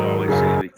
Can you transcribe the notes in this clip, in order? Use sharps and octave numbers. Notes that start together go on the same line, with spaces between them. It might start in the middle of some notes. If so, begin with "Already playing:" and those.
Already playing: G#2 D#3 F#3 D#4
F#2 C#3 F#3